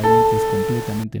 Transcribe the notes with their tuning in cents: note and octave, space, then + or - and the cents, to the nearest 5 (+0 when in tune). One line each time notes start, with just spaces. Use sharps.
A4 +5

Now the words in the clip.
alguien que es completamente